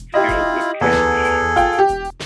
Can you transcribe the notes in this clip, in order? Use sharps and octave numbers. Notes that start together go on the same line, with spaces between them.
E4 F4 G4 D#5
E2 B3 G#4 A4
F4 G5
G4